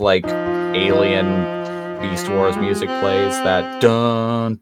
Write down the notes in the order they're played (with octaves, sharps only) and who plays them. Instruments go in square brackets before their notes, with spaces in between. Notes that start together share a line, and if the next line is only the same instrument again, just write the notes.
[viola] F3 [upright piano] D#4
[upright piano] F4
D#4
[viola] F3 [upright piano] F4
[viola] G3
[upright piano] G4
F4
[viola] G#3 [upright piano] F4
[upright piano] G4
[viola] C4